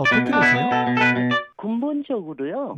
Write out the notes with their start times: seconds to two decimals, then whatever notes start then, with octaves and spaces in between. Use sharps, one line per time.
0.05 D5
0.11 B2 B4
0.26 B2
0.33 D4
0.41 B3 E4
0.56 B3
0.71 B2 A4
0.87 B2
0.97 A4
1.01 B2 B4
1.16 B2
1.31 D5